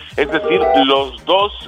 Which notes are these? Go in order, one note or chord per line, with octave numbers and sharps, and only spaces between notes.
G#4 D#5
G4 A#4
B4 E5 F#5 G5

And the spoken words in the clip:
Es decir, los dos